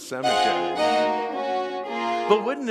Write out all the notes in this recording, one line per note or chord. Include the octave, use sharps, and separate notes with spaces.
C4 F4 G#4 D#5 F#5
A#3 D#4 F#4 D#5 F#5
C#4 F#4
A#3 F4 G#4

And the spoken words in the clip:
cemetery. But wouldn't